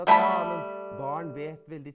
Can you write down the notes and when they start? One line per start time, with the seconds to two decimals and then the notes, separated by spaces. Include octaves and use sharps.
0.07 G3 A3 B4 A5 B5